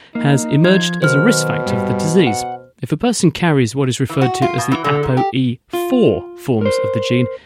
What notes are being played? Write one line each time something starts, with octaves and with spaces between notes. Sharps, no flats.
A#3 D#4
F3 G#6
B2 D#3 F#3 A#4 C5 F6
G2 G3
F#5
E3
F#4
F4
B2
E3
D3
G#2
G4
F4
A#4 C5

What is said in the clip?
has emerged as a risk factor for the disease. If a person carries what is referred to as the ApoE4 forms of the gene,